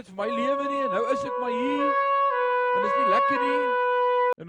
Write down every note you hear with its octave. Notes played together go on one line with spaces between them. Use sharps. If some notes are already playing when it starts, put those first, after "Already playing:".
C#5
B4
C#5
B4
C#5
B4